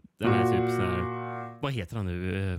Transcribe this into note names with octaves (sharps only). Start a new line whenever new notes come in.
A#2 F#4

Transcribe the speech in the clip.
den här typ så här, vad heter han nu,